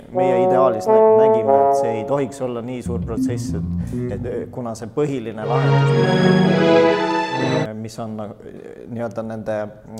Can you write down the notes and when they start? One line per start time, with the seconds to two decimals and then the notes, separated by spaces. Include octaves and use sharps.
0.16 F#3
0.87 A3
1.45 C#3
2.86 F2
3.02 C2
3.17 C4
3.29 A#2
3.49 E2
3.63 F2
3.80 A#1
3.93 B2
4.09 G1
5.39 C#3 A#4
5.82 D#2 F#3 G#6
6.39 E4 G#4 B4
6.81 A5
7.28 C3 D#3 B6